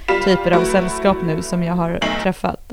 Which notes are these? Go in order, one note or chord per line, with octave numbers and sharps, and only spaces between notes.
G3 F4 B5 B6 E7
F#3 A3 E4 F#4 B4
B1 A3 C7 F#7